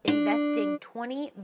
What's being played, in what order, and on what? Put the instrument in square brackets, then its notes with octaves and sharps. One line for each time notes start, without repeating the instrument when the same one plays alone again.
[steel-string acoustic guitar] D4